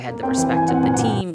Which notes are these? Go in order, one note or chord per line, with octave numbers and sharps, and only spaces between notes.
A#3
C4 G5
E3
E3 G#5
C4 F#5
A#2 G#5
A#2 F#5
G5